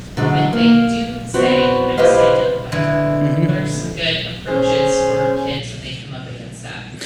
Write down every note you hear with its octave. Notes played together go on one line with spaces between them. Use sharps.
D3 F#3 G#3
A#3
E2 B3 C4 F#4
E4 G4 B4 C5 D#5 F5
D3 E3 G#3
C#4 G#4 C5